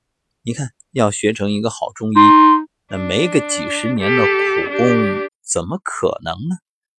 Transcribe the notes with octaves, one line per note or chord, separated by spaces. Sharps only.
D#4 C6
D4
G4 A4
D4 G4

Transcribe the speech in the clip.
你看要学成一个好中医。那没个几十年的苦功，怎么可能呢？